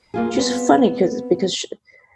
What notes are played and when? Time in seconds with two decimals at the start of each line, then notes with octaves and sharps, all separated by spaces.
0.14 A#3 F4 G#4
0.35 B3 C4 B4 D5